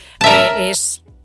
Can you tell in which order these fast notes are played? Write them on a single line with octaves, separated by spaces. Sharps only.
A5 E5 A#4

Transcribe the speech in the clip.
eh, es